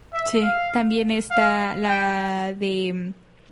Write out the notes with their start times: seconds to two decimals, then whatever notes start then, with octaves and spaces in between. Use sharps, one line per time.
0.13 E5
0.42 F5
1.31 F5
1.88 G5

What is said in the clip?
Sí. También está la de...